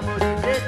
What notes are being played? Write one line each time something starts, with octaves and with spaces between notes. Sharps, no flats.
G#3
G#3